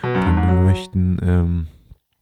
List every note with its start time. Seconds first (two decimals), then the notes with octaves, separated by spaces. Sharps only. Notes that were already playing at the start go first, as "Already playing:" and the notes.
0.03 B2
0.15 F#2
0.26 G2
0.37 G#2
0.48 F#3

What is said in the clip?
die möchten ähm,